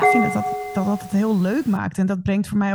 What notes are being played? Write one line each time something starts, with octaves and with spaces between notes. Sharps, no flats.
G#4 F#5